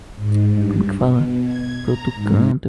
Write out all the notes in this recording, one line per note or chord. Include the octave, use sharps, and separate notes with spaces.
G#2
G2
B2
G#6
A#5
G#2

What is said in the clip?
Como que fala? Pro outro canto.